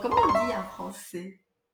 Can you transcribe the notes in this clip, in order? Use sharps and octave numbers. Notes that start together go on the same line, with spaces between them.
C6
A#5
C#6
C6
E5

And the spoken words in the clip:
Comment on dit en français?